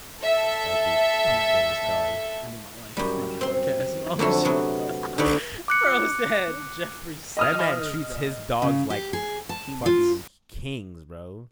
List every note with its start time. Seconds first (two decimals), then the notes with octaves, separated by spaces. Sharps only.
0.22 A4 E5
2.97 F#2 G3
3.41 C4 C6
4.19 F2 D3 F#3 A3
4.45 C3 F#3 B3
5.18 D3 D#4 G4 B4 C#5 D5
5.68 D6 F#6 C#7
7.37 D#5 D#6 F6
8.62 C#3
8.90 G4
9.13 G#4
9.49 A5
9.86 F4